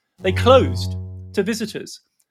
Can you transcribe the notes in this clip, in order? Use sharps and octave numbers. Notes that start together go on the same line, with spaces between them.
F#2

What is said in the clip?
They closed to visitors